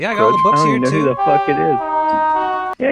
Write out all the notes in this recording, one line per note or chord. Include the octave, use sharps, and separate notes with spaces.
C6
C#5
G4
D#4
F#4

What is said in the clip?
Yeah, I got all the Crudge. I books don't here even know too. who the fuck it is. Yeah,